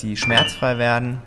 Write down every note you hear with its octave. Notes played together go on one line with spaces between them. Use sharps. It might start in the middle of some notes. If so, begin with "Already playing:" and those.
D7
A6
F#7
F7